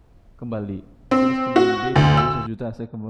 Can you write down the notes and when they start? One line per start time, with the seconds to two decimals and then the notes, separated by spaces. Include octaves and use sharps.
1.11 C4
1.56 F#4
1.96 D2
2.17 E6